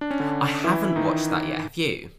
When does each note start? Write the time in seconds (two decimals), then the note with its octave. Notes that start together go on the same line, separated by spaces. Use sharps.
0.01 D4
0.11 C#4
0.20 D3 D4
0.64 E3 E4
0.89 E4
0.96 D#3 D#4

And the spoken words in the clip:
I haven't watched that yet. Have you?